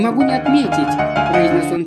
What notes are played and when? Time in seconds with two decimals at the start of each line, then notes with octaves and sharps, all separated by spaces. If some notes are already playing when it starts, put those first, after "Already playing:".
Already playing: F3
0.10 D3
0.20 D#5 F#5
0.29 D#2
0.45 D3 F5 G#5
0.64 D#2
0.72 F5 G#5
0.81 D3
0.88 G#5
0.98 D2 D#5 F#5
1.16 D2 F5 G#5
1.26 G#5
1.33 F3 D#5 F#5
1.51 D3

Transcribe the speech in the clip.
могу не отметить»,– произнес он